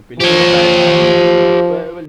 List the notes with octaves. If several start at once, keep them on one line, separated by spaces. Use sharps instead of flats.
F3 G4 C#5